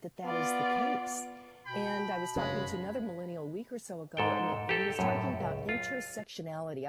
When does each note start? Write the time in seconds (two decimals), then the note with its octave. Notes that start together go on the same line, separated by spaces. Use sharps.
0.25 B3 F4 D5
1.67 B2 G5 B5
2.36 F#2 C#3 G#3
4.17 G#2 A4 G5
4.69 G4 A4
4.99 F#2 A2
5.41 C#2
5.69 F4